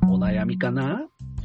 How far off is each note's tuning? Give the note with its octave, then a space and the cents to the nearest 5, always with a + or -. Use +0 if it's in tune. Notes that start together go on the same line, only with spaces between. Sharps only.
F#3 -5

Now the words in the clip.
お悩みかな？